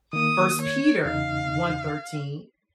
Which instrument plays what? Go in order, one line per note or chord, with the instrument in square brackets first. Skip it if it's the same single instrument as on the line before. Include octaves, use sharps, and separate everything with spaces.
[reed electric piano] D#3 A#3 [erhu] D#6
[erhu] C#5
[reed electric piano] E2 C#3 D#4 [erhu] F5